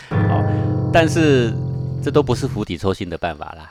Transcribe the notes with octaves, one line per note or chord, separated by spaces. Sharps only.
F1 G#2 C3 D#3 B3 A6